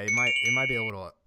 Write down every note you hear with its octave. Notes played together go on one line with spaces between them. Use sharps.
C#7
D7
F7
F#7
C#7